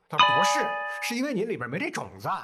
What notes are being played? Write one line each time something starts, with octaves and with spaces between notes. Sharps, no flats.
D5 G#5 B5 D#6